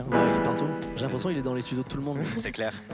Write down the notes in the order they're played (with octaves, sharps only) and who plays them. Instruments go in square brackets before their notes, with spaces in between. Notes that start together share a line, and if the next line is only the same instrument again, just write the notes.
[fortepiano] E3 G3 G#3 B3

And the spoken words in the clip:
hein. Ouais, il est partout. J'ai l'impression qu'il est dans les studios de tout le monde. tu C'est clair.